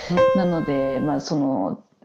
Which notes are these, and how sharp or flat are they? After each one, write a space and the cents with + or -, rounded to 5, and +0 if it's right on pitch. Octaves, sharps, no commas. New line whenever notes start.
C5 +5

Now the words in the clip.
なのでまあその